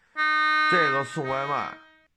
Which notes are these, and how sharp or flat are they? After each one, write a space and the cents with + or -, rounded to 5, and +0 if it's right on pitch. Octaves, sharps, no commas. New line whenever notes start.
D#4 -25
D#4 +20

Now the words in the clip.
这个送外卖，